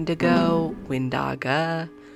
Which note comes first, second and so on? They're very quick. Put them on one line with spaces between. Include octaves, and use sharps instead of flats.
C3 B3 F#3 A2 G3